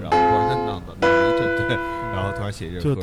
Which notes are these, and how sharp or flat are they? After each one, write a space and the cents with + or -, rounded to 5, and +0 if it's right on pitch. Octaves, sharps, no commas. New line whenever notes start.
C4 +0 F4 +0 G#4 +45
E4 +45 B4 +0